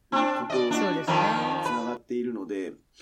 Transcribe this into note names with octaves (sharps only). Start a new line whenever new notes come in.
C4 D4
D5 D#5
D4 F#4
F2 D#3 F3
B4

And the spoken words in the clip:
ことにそうですね。つながっているので、